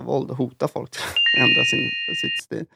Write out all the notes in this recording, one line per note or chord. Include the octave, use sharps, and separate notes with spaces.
F7
A#6
D#7
F7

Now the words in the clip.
våld och hota folk till att ändra sin, sitt,